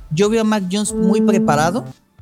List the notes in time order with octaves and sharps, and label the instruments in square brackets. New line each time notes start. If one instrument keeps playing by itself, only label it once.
[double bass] A3
C3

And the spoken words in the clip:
yo veo a Mac Jones muy preparado